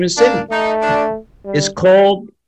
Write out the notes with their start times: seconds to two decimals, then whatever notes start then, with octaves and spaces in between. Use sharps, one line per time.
0.18 A#3 D4
0.50 A3 D#4
0.82 D4
1.45 G3